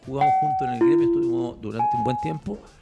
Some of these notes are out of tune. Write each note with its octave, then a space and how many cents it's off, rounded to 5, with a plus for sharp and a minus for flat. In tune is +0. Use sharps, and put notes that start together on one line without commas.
F#5 +40
F4 -45
G#5 +10